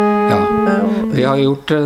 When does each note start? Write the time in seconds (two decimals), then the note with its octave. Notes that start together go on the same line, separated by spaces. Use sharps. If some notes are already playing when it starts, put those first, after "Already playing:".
Already playing: G#3 G#4
0.47 A3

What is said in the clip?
Ja. Vi har gjort,